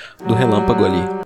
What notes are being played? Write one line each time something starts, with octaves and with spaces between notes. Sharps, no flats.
F#3 G3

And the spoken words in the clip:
do relâmpago ali,